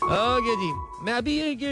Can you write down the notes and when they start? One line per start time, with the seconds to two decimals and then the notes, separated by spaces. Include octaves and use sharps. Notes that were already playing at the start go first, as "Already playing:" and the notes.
0.02 C#6
0.49 B5